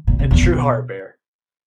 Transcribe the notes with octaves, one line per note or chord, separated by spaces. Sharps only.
A#2
C3
E2
B2